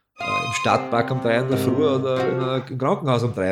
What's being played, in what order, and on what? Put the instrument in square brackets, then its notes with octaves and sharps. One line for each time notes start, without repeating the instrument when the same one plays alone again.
[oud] F5 [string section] C6 D#6
[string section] C3 [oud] C4
[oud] G#2 A#4
F3 D#4 F#4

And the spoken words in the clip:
äh, im Stadtpark um drei in der Früh oder in einer, im Krankenhaus um drei